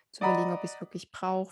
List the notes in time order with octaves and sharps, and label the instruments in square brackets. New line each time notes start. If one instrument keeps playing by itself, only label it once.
[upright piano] D5 D#5 F#5 A#5 B5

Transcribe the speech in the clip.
zu überlegen, ob ich es wirklich brauche.